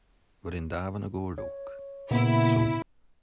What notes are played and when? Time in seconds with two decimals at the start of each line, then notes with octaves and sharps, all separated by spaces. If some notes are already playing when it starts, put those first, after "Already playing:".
1.38 C#5
2.11 A#2 C#3 A#3 B3 E4